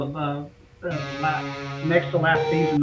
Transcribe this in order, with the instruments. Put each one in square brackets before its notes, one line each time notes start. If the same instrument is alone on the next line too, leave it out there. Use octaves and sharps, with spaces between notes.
[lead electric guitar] C#3
[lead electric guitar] D#2 G5 [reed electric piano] A#4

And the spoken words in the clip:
of uh, uh, the last next to last season